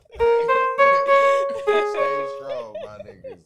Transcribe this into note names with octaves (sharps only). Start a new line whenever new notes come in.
A#4
C5
C#5
C#5
G#4
C#5